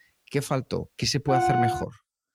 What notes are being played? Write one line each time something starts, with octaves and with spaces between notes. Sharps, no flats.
F4 F#5